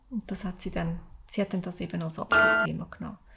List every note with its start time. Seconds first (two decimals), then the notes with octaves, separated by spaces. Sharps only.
2.32 A3 F6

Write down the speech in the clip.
Und das hat sie dann, sie hat dann das eben als Abschlussthema genommen.